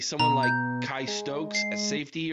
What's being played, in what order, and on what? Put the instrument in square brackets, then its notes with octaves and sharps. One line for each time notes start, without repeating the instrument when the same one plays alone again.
[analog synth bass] B2 [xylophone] A#5
[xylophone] G6
[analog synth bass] G#3
[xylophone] C7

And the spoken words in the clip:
someone like Kai Stokes at safety